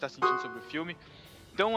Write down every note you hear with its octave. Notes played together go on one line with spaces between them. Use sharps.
F#4 C6 C#6 D#6 F#6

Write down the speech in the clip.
tá sentindo sobre o filme. Então,